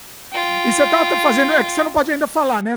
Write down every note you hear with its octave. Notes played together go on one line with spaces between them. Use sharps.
F4 G5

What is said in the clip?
E você está fazendo. É que você não pode ainda falar, né?